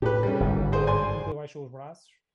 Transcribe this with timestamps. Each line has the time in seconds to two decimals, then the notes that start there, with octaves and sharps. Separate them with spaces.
0.02 A2 G4 B4
0.23 G3 C#4
0.40 G1 G#2
0.72 G#4 C5
0.87 D5 G#5 C6